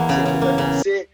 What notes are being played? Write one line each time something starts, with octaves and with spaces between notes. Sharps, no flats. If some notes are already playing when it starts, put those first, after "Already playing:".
Already playing: E2 A#3
C#3
C#3
A#3
C#3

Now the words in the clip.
não sei o que vai acontecer.